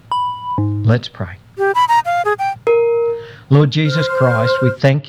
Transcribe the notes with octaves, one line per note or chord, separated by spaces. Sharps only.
B5
G#2
G4
B5
A#5
F5
G#4
G5
A#4
C5 F6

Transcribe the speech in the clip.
Let's pray. Lord Jesus Christ, we thank